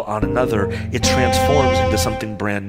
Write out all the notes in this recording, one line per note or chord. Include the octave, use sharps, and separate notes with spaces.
G#1 C3 D4 A#4
F2 A2
D#1 F2 G#3 B3 C4 G5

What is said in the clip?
on another, it transforms into something brand